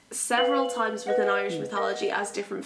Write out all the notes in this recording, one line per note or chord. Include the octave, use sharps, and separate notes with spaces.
B4 F5 F#7
B4 D#5 F#5
A#4 D#5 F#5